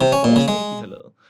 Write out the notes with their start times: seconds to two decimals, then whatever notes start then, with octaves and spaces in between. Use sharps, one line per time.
0.01 C3
0.12 C#4
0.24 A#2
0.36 C#3
0.48 G#3